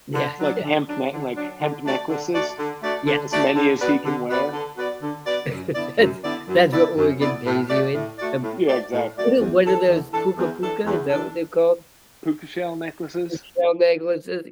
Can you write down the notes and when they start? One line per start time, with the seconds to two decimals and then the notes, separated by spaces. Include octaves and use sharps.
0.14 D3
0.40 F#3 D4
0.64 D3
0.87 F#3 D4
1.12 D3
1.36 F#3 D4
1.60 D3
1.85 A3 D4 F#4 D5
2.09 D3
2.34 A3 D4 F#4 D5
2.59 D3
2.82 A3 D4 F#4 D5
3.06 D3
3.31 A3 D4 F#4 D5
3.56 D3
3.80 B3 F#4 B4 D5
4.04 D3
4.29 B3 F#4 B4 D5
4.53 D3
4.77 B3 F#4 B4 D5
5.02 D3
5.26 B3 F#4 B4 D5
5.51 F#2
5.75 D3 B3 E4 D5
5.99 F#2
6.24 D3 B3 E4 D5
6.48 F#2
6.72 D3 B3 E4 D5
6.97 F#2
7.21 D3 B3 E4 D5
7.45 A2
7.69 A3 F#4 D5
7.94 A2
8.18 A3 F#4 D5
8.42 A2
8.67 A3 F#4 D5
8.91 A2
9.16 A3 F#4 D5
9.40 E2
9.65 E3 D4 A4
9.88 E2
10.13 E3 D4 A4
10.38 E2
10.62 E3 D4 A4
10.86 E2
11.10 E3 D4 A4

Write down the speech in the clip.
Yeah. Like hemp ne- like hemp necklaces? yes. As many as he can wear? that's that's what Oregon pays you in. Um, Yeah, exactly. what are- those puka puka? Is that what they're called? Puka shell necklaces Shell necklaces?